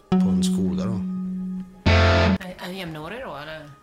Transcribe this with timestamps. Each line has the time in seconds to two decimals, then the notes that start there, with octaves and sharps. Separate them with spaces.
0.12 F#3
1.86 F2 F3 A3